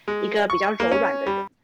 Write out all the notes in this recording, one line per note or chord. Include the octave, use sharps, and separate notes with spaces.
G#3
C#6
A#3
C#4
G3